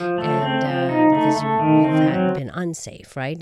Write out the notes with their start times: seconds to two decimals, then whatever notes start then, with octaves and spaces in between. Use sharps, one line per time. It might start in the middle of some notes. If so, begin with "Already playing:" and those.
Already playing: F3
0.18 A3
0.42 C4
0.65 F3
0.89 D#4
1.12 A3
1.36 A3
1.59 D#3
1.84 C4
2.08 F#3